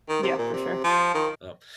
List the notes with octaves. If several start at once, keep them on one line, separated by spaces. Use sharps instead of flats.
D#3
C3
A#2
C3
F3
D#3